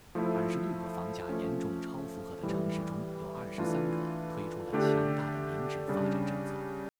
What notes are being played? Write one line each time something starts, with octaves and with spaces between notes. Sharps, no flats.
F3 A3 E4
F3 A3 C#4
A2 E3 G3
E3 A3 D4 F4
D3 A3 D4 G4
C#3 G3 D4